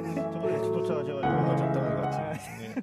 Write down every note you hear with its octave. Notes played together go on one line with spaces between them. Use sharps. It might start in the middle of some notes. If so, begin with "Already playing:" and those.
Already playing: F#2 E3 A3
E5
A2 F#3 A3
C#2 C#3 E3 A3 F#5
D#5
E5
D#5
F#5